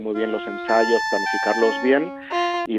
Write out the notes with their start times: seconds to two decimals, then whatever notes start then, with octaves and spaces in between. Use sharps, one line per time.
0.14 F4
0.69 A5
1.26 G5
1.62 C#4
2.31 F4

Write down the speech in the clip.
muy bien los ensayos, planificarlos bien y